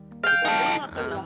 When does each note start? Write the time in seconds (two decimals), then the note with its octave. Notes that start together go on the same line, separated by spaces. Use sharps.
0.24 F5 G5
0.45 D#4 A4